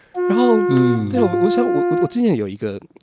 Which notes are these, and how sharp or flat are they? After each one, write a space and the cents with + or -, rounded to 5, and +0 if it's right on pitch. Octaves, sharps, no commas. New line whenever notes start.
F4 +45
F4 +15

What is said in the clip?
然后嗯，对，我我想我我我之前有一个